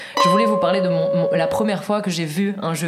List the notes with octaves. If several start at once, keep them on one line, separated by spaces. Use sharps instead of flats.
C#5 B5 C6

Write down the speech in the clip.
Je voulais vous parler de mon, mon- la première fois que j'ai vu un jeu